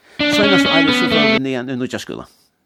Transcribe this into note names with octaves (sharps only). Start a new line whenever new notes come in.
D4
D4
C#4
C#4
B3
A3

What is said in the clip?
Så enn så er det så får vi ned i nødja skola.